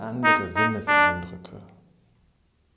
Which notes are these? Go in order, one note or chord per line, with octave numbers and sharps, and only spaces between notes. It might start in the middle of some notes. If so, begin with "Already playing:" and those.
D#4
D#4
D4